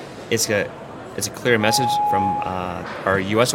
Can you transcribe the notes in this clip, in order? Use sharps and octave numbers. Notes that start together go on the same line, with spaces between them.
G#5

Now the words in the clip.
it's a it's a clear message from uh, our U.S.